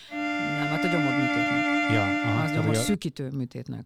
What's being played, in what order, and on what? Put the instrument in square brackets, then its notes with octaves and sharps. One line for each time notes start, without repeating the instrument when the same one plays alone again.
[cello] D4 F5